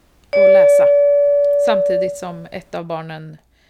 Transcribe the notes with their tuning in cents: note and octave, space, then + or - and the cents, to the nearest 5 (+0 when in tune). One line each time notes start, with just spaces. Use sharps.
D5 -40